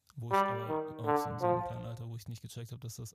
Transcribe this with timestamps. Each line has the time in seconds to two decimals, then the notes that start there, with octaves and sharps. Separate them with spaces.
0.31 G3
0.68 D#3
1.04 D3
1.41 F3